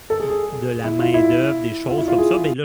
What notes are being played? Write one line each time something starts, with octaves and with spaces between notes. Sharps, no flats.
A4
G#4
G#4
E4
F4
E4
F4
E4
F4
G#4